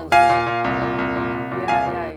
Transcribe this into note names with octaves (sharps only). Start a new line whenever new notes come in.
A#2 F5 G#5
A#2
A#2
C2
A#2
C2
A#2
C2
A#2
C2 F5 G#5
A#2